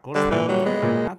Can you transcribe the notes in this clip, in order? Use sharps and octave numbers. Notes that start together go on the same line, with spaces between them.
D3 G3
A#2 E3
F#3 G3
G#3 B3
A#2